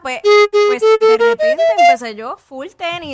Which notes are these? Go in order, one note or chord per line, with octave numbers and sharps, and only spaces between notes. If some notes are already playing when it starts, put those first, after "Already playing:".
G#4
G#4
A4
A4
A#4
D#5
E5
F5